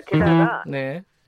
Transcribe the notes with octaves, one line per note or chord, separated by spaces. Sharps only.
D#3
F2
E3